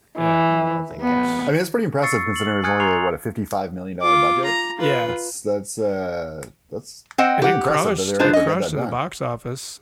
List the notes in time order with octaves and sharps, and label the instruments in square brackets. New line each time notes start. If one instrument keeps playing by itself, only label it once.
[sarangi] E3
B3
[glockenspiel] C#6 E6 A6 C7 C#7
F#7
G#5 D#6 F6 F#6 G#6 C#7
G#5 A#5 C6 C#6 C7 F7
[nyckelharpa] F4 D6
A#5
F4 B4
[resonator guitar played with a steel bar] C4 C5 D#5 F#5 G5
G4 F#5
G#3 D4 F4 B4 C5
C#4 D#5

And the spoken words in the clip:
Yeah, Oh That's my a lot. god! I mean, it's pretty impressive considering it's only a, what a fifty-five million dollar budget. yeah, That's that's uh that's and pretty it impressive that crushed. It able to get crushed that in the box office.